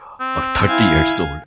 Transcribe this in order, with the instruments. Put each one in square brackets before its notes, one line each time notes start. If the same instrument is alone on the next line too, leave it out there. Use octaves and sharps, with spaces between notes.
[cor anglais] C4
[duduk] E4 [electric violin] F5 G#5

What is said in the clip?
or 30 years old